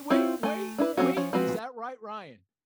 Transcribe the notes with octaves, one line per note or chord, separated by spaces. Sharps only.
C4 E4 F4 C5 C#5
A3 G#5
D4 E4 B4
F3 G3 C4 C#4 F#4
F3 C#4 C#5
F3 G#3 C4 F#4 B4